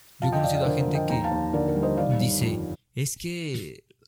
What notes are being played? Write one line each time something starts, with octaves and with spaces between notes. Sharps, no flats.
F2 F5 A5
D#5 G5
F2 D5 F5
D5 F5
C5
D3 A#4 D5
A#4
F3
D#5 G5
D#2 G5 A#5
F5 A5
D#2
D3 A#4 D5
A#4
G3
C5 D#5
D#3 D5 F5
G1
F2